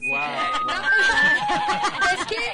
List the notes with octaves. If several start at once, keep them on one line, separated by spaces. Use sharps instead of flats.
D#7
D#6
G6
A6
G#5
G6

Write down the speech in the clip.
Guau, guau. es que